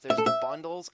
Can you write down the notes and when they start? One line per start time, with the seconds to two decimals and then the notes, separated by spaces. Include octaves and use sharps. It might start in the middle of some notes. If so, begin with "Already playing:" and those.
0.10 E5
0.18 A4
0.26 E5